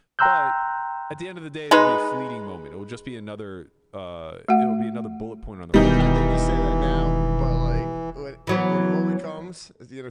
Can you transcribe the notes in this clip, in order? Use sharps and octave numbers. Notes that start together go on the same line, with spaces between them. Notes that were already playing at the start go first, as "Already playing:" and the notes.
G5 A#5 C6 E6 F#6 G6
G#3 D#4 B4
A3 F#4 F#5
E1 B2 D#3 E3 G3 D#4 G4
E3 F#3 B3